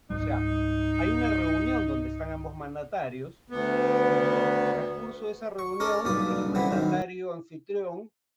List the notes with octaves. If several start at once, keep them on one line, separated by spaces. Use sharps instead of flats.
C#2 G#2 G3 D#4
D2 B3
C#6
C#4 A4 A#4 D5
B1 G2 A#2 D5 D#6
D3 E3 B3 C4
F#2 D#3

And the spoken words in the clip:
O sea, hay una reunión donde están ambos mandatarios y durante el transcurso de esa reunión el mandatario anfitrión